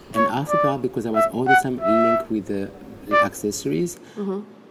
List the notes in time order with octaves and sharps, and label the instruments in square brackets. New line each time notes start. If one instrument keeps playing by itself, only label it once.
[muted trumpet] C#5
D5
E5
F#5
E5
D5